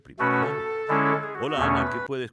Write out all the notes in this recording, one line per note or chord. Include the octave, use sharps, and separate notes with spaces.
B2 A3 C#4 F#4 B4
B4
A4
D3 G#3 C#4 E4
G#4
F#4
F#4
E2 B2 A3 C#4 G#4
B4